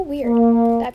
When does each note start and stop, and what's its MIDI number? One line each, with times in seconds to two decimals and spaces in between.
0.25 0.82 58